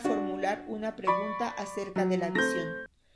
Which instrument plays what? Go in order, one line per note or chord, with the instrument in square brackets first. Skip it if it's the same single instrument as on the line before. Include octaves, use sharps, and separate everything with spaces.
[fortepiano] D4 F#4
[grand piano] D5 B5 C#6
F#3
[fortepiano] A3 C4 [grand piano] G6 A#6